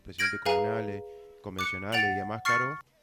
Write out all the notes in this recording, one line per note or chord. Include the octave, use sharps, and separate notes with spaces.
F6 G6 G#6 A#6 D7 F#7
G#4 B4 F5 G#5 A#5
D6 F#6 C#7
F#5 A6 D7 F7 F#7
C#6 F6 A6 C7 C#7